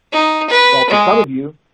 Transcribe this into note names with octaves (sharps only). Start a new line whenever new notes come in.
D#4
B4
G#3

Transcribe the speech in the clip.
While to some of you